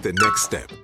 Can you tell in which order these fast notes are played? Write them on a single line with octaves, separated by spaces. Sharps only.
F#6 E6 C#6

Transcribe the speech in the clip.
the next step,